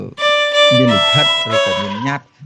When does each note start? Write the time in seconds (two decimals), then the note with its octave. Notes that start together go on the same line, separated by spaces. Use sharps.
0.18 D5
0.53 D5
0.88 E5
1.51 C#5